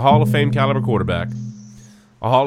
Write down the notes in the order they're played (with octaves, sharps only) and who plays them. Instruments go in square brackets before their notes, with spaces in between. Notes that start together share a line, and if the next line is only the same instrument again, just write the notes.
[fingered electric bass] B2 G#3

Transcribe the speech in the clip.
Hall of Fame caliber quarterback, a Hall